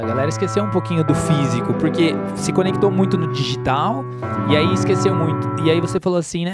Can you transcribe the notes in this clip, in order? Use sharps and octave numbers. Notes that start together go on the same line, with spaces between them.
A2
E3
G3
E3
G3
B3
B3
D4
G3
D3
B2
A2
G2
A2
B2
D3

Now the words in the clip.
A galera esqueceu um pouquinho do físico, porque se conectou muito no digital e aí esqueceu muito. E aí você falou assim, né?